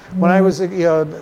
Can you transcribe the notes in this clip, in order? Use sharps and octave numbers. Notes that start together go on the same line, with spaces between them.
F#3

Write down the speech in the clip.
when I was you know,